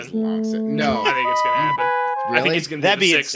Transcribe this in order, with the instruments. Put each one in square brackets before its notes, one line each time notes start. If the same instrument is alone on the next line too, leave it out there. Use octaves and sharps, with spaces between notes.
[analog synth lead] A3
[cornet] B5
[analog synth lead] D#5
[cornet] B4 [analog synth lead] G#5
[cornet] C5